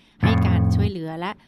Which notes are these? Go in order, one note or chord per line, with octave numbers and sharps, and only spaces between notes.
F2 A2